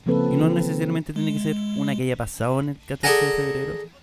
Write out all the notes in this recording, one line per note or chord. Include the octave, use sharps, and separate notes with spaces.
C#3 F3 A#3 C4 A4 B4
G#3
G#4 A4 D5 F#5 G#5 A#5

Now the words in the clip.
Y no necesariamente tiene que ser una que haya pasado en el 14 de febrero,